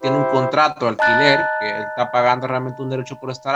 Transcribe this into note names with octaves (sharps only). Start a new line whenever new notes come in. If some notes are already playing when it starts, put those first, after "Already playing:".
E4 G4 C5
D#5 A5 A#5 F#6 A6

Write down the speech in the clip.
tiene un contrato de alquiler, que él está pagando realmente un derecho por estar